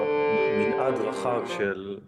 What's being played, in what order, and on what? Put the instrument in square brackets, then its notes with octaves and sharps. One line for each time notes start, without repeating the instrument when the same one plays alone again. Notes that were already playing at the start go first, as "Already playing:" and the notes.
Already playing: [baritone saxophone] D3 [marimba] C5
[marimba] G4
[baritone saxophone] C3 [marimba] A#4
[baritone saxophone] A#2
C3
G2
C3
A#2
F3